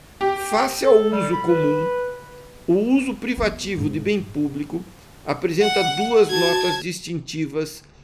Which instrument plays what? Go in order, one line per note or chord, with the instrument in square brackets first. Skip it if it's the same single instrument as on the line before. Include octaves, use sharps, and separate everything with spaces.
[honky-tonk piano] G4
[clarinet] A4
G3
B5
B4
[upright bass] B3 C4
G#2
[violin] F#5
[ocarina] F#4 [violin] A5 G#6